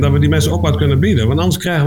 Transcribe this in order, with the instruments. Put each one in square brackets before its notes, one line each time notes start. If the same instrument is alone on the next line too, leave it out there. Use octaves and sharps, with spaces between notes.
[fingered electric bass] F2 G#2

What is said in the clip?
dat we die mensen ook wat kunnen bieden. Want anders krijgen